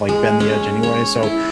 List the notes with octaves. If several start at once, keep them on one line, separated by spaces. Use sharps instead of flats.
G#3
C#4
C#5
E4